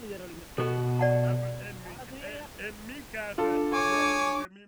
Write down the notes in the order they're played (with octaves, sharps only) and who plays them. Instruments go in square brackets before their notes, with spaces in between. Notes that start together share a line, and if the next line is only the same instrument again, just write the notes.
[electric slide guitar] B2 F#4 [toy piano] A4
[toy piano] D5 F#5 A5
[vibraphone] D4 [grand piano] F4 A4
[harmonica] C#5 G#5 [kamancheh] D6